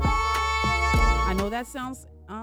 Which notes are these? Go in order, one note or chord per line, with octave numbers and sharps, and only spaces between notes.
A4 C#6